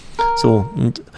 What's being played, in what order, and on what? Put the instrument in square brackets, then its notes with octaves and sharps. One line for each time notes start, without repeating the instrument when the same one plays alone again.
[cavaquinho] A#4